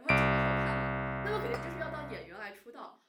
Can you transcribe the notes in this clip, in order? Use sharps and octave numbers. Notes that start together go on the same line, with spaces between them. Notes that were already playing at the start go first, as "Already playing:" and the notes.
C2 D7